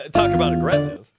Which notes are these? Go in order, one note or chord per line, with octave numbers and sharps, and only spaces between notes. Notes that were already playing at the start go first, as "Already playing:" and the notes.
G1 F4
E2
D3 D5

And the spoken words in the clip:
Talk about aggressive.